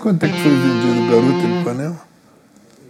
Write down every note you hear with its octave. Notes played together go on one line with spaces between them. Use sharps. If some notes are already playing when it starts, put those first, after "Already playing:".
G3
F3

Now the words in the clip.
quanto é que foi vendido Garota de Ipanema?